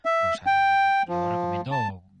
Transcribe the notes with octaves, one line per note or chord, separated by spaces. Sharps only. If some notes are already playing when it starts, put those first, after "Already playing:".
E5
G5
F3
A5